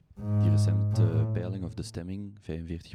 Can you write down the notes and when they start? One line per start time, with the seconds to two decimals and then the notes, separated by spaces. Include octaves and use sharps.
0.20 G#2
0.92 A2